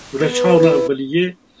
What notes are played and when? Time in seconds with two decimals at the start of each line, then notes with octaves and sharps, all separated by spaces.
0.20 B3
0.63 E4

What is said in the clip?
رجحان اولیه